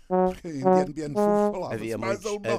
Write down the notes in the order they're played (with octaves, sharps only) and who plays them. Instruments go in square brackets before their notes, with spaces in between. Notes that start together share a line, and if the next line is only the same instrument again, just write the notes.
[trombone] F#3
F#3
G#3